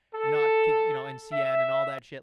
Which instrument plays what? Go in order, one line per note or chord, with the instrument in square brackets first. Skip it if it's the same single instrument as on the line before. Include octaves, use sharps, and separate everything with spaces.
[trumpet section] A4
E5